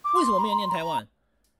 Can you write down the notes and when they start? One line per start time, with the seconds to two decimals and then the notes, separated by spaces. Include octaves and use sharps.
0.05 D6
0.15 C6
0.39 A#5
0.53 C6
0.66 C6
0.70 A#5